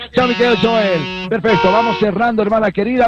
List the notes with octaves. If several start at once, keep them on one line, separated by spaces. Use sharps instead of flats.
F#3
F#4 A#4 G5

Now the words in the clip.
Chao, mi querido Joel. Perfecto, vamos cerrando, hermana querida.